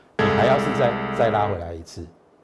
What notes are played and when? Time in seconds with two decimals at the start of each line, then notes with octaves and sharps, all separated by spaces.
0.19 C2 G#3 A4 G#6